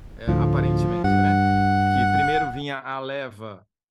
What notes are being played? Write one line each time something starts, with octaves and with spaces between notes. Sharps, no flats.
D2 A2 F3
G2 F#5